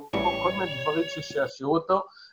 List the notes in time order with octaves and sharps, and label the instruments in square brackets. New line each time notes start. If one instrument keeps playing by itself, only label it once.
[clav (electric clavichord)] A1 E3 G3 [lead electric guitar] C#5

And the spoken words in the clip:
כל, מיני דברים ששעשעו אותו.